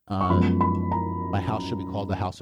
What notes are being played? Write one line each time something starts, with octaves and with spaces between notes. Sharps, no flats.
C#6
F#2 F3 G#3 B3 B5
B5
A#5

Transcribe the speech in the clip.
my house should be called the house